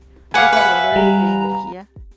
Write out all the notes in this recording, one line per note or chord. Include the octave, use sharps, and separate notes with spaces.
B4 F5 F#5 G#5 D6
B4 E5 F#5
G3 A#5